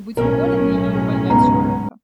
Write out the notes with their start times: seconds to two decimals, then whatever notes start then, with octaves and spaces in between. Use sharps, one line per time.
0.17 B1 A2 C#4 A#4
1.30 C#2 G#2 B3 A#5